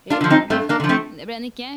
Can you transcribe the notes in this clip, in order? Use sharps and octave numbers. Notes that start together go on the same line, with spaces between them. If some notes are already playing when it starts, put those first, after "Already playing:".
D4 F4
D3 F3
C4 D#4
G2 A3 C4
A#3 D4
D3 F3
A3 C4